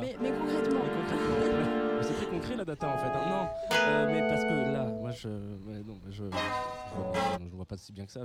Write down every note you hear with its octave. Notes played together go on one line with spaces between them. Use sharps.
D3 G3 A3 A#3 F4
F2 D3 G#4 E5
A3 B3 G#4 A#4 B4
F#5
G2 C4 D#5
B3
A2 F#3
G#3 C4